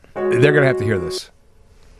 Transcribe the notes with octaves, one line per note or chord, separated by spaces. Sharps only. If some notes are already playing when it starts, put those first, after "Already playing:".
G#3 F#4 C#5